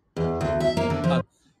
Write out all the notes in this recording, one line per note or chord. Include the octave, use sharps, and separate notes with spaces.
E2
D2
E5
A#3
D3
F3